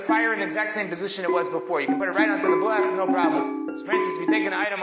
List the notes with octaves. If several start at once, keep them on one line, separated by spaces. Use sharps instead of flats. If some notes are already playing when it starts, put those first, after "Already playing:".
D#4
F#4
C#4
D#4
G#4
F#4
F#4
C#4
D#4
G#4
B4
F#4
G#4
D#4